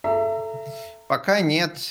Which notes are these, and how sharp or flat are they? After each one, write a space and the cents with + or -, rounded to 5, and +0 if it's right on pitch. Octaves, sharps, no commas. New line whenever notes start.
A4 +0 E5 +25 A#5 -20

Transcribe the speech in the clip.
Пока нет.